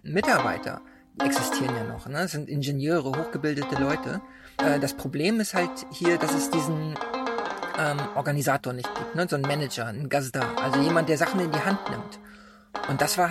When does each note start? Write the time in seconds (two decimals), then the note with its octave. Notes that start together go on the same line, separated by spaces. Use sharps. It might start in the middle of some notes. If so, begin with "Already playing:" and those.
0.23 D#4
0.31 F4
0.39 C4 D#4
1.20 C#4 F4
1.36 C4 D#4
1.52 A#3 C#4
1.69 A#3
3.13 A#3
3.62 C4
3.76 C#4
3.90 C4
4.59 A#3 C#4
5.56 C4
6.05 C4 D#4
6.21 D#4
6.28 A#3 C#4
6.53 C4
6.96 G#3
7.01 A#3
7.14 C4
7.26 A#3
7.38 G#3
7.45 F3
7.50 G3
7.63 F3
7.74 G3
7.86 G3
7.99 G#3
8.84 G#3
8.96 A#3
9.44 G3
10.42 A#3
10.57 C4
10.73 A#3 C#4
10.89 C4 D#4
11.26 C4
11.38 A#3
11.54 G#3
11.70 G3
11.86 G#3
12.75 G#3
12.84 G3
12.99 G#3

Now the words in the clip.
Mitarbeiter, die existieren ja noch. Ne? Das sind Ingenieure, hochgebildete Leute. Äh, das Problem ist halt hier, dass es diesen ähm, Organisator nicht gibt, ne? so ein Manager, ein Gazda, also jemand, der Sachen in die Hand nimmt. Und das war